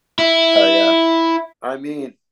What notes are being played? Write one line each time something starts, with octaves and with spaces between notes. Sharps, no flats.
E4